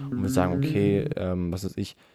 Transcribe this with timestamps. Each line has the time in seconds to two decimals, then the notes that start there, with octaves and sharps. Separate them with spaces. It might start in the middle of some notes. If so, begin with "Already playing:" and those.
Already playing: C#3
0.12 B2
0.24 C3
0.38 C#3
0.50 C#3
0.64 D#3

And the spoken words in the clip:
und wir sagen, okay, ähm, was weiß ich,